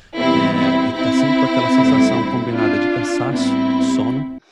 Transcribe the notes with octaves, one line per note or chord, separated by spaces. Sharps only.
E2 B2 G3 B3 C4 E4
C4 E4
C4 E4
G2 D3 A3
D4 F4
A2 G3 B3 C4 E4